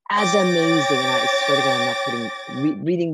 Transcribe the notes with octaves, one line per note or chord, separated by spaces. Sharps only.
C#5 G5 D6 A6 A#6